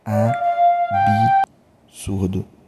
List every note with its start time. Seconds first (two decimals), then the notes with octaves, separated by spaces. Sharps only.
0.09 D5
0.25 F5
0.43 F5
0.92 G5